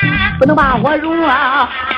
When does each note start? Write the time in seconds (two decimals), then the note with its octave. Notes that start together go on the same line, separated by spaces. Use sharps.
0.02 B2 E3 B3 D4
0.15 F1 A#1 F#2 G#3
0.30 E2 C3 E3
0.45 C3 F3 G3 C#4
0.58 D1 G#1 G3
0.72 C3 F3 G#3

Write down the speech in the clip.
不能把我容啊！